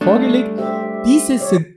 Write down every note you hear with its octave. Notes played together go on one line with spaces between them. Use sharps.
G3 A3 D4
G4 C5 E5
C#5 D5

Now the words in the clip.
vorgelegt. Diese sind